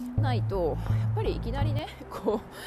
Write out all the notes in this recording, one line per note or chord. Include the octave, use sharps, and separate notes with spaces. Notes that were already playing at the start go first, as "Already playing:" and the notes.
Already playing: B3
A2
A1
A2
A1
A2